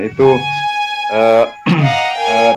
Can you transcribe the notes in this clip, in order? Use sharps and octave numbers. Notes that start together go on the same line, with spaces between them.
G#5
D#5 F5 F#5 A#5
A#4 F5 G5 G#5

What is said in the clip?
itu uh, uh,